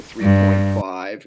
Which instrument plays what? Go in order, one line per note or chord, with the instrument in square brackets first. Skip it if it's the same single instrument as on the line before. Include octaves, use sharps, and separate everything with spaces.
[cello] G2